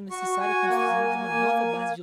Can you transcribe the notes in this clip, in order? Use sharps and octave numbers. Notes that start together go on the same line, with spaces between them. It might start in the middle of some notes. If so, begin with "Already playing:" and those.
F#4 C#6
F#4
G#5
F#4
F#5
A#3 G#5
A#3
A#3
A#3
A#3
A#3